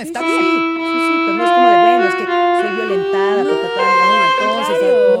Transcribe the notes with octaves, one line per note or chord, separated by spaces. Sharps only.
E4
E4
F4
F#4
F4
F#4
G4
A#4
C5
C5
B4